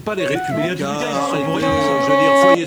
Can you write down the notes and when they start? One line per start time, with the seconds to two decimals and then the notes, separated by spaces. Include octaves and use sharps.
0.20 C#5
0.35 F#5
0.51 E5
1.14 C#4
1.62 C#4
2.09 C#4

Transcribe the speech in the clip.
pas les républicains. Les républicains je veux dire, soyez